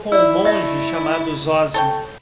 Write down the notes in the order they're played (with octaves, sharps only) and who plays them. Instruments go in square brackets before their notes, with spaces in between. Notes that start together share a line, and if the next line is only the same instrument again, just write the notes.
[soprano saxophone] E4 [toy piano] D5 E6
[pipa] A3 [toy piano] G4 D#5 E5
[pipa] A4 C#5 G5